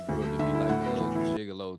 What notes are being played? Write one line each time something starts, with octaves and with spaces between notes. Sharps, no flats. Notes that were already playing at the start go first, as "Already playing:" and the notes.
Already playing: E5
D2
A3
D3 E5
E4
A2 F#5
B3
E3
E4